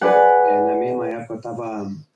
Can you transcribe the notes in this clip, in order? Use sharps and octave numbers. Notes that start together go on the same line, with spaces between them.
G#4 B4 D5 F#5